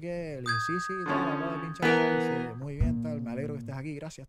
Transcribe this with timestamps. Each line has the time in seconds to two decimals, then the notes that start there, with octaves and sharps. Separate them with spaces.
0.46 D#6 G6 G#6
1.06 D3 F3 C#4
1.82 E3 B3 A#4
2.80 A#2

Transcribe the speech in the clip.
qué. Le dije, sí, sí, tal, acabo de pinchar, tal. dice, muy bien, tal, me alegro que estés aquí, gracias,